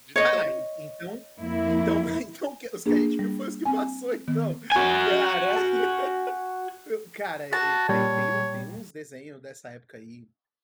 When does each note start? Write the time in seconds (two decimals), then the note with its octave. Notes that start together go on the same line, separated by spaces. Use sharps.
0.16 C#5 D#5
1.38 F2 A#3 E4
2.86 A#3 D4 G#4
3.19 G3
3.65 C4 G#5
4.28 D#3 B3
4.72 F#4 G#5
7.53 F#4 A5
7.89 A#2 G3 C#5 G5